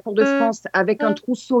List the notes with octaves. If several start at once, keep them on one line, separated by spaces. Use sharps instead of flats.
C#4
D4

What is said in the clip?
cour de France avec un trousseau